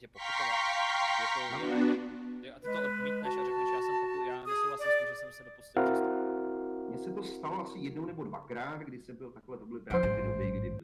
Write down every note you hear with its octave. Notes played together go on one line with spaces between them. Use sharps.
F5 G5 A#5 C6 C#6 B6
B3 D4 F#4
G#3 B4
F#4 A5
G#4 D#6
D5
C4 E4 F#4 A#4 F5 F#5
E2 F3 C5 D7
A1 G#2